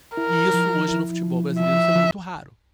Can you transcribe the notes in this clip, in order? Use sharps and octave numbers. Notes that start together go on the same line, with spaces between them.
E4 A#4
F3
E4
F3
F3 E5
F3